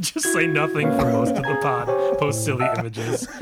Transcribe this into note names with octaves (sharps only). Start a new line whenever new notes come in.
E4 F#4 G#6
A#3 C#4 B4 C#5 F5
G#4 G#5 A#5 G#6
G4 C5 C#5 G#5
A2
D#5 E5 F#5 A5 E6